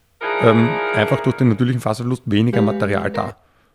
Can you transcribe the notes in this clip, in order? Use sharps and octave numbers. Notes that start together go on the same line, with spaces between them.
E3 F3 D4 D#4 G#4 A#4
G#3 G4 B4 F5
A#4 C6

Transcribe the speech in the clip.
ähm, einfach durch den natürlichen Faserverlust weniger Material da.